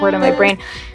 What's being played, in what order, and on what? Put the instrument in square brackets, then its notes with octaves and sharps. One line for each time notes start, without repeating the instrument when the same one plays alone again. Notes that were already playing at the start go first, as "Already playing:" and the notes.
Already playing: [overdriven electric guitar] D4
[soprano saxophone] C4